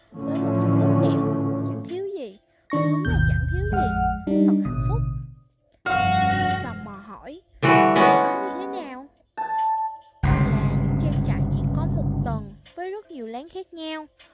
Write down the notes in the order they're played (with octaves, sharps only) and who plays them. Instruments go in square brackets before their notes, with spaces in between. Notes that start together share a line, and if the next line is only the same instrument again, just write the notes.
[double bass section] A2 D3 E3 F3 A3 C#4
[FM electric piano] D#3 D4 C#6 A#6
G#1 D#2 B2 G6
A1 F2 G#3 F#5 F6
G3 D4 D#4
A1 B2 D3 D#6
[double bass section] F1 G2 [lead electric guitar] F#4 [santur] F5
[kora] D3 E3 G3 F#4
G#3 B3 C#4 F#4
[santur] A5
[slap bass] G1 C#2 C3